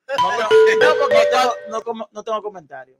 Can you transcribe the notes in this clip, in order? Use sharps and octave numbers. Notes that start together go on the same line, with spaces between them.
B5
A4
B4
D5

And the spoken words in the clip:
No, No, porque no tengo, no, como- no tengo comentario.